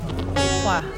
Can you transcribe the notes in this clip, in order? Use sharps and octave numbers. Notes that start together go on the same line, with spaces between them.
F2
F#2
F2 C#4
F#2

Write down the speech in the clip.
哇，